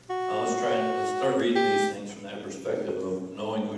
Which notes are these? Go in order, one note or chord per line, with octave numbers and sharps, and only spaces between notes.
F#4
G4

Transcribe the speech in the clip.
uh, let's try and let's start reading these things from that perspective of knowing who